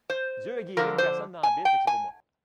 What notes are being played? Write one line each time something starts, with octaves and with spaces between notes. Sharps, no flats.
C5
D3 F3 A#4
C5
G#5
G5
G#5